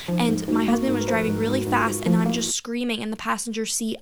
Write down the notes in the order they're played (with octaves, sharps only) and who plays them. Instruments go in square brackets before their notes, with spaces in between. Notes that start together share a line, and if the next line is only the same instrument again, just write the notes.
[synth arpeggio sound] F3 [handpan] D#4
[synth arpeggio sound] G#2
[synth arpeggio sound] G#2 [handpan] F#4
[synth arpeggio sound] A#3
[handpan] A#4
[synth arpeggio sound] G#2 [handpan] A#4
[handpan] B4
[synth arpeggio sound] F3
[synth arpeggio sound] G#2 [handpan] A#4
[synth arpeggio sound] G#2
[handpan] F#4
[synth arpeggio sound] G#2
[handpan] F4
[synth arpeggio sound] G#2
[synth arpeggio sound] F3 [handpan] E4
[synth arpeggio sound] A#3